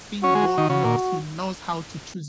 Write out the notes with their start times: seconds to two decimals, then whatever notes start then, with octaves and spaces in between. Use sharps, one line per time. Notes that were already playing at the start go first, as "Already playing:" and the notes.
0.23 C#4 F#4
0.35 G#3
0.58 D#3
0.69 C#3 F#4
0.85 A#2